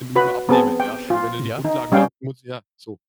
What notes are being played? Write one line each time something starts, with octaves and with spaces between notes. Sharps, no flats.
F#4 B4 B5
B3 C4 G#4 A5
G5
F4
D#4
G3 C#4 F5 G5